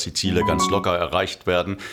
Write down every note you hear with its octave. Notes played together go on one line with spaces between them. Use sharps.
G#2
B5
F#3 C#4
C#6